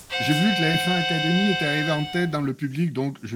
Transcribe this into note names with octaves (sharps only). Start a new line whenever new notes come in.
C5 F#5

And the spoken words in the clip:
j'ai vu que la F1 Academy était arrivée en tête dans le public, donc je